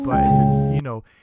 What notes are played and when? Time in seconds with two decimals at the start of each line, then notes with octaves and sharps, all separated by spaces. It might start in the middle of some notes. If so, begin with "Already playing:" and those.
Already playing: C#4
0.11 C#2 G5
0.30 C#3
0.49 G#3